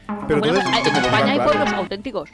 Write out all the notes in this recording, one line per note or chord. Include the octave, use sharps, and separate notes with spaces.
G#3
C#3
F#3
F#3 G#5
C3 C6
C#6
C3 G#5
F3 F#5
D#5
A#2 C#5
G#3
A#2
G#3 G#4
G#3 F#4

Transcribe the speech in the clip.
Pero Ah, bueno, entonces pues, que en me lo España digan hay claro. pueblos auténticos.